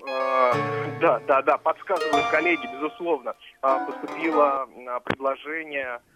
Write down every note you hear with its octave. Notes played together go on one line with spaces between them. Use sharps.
G#5
C#5
A#2 D3 A3
A#4 D#5
F5 D6 D7
C#4 D4 E4 F#5
C4
D3 G4
A3 A#4
B3 D4 G#5